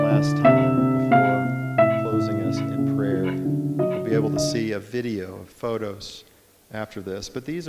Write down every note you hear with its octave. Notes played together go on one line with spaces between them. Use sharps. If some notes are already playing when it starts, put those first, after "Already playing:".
Already playing: D3 D5
D3
C3 E5
C3
C3 F5
C3
A2 E5
A2
C#3
C#3
F#3
D3
F#3 D#5
D3
D#5